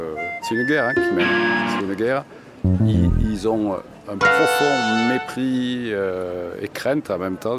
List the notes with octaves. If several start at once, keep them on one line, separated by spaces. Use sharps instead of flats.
F5
A#5
A6
F4
G2 A#2 G#6
F#2
A2
F2
E1
A4 B4 F5 F#5 C#6 F6 A#6